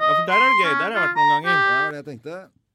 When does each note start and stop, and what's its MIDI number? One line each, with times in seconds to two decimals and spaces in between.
0.01 0.23 75
0.31 0.61 84
0.65 0.85 61
0.96 1.11 65
1.17 1.36 82
1.46 1.87 67